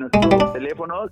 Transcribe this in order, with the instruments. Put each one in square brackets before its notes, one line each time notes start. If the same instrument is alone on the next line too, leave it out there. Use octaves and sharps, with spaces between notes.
[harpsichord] G#3
E4
G3
D4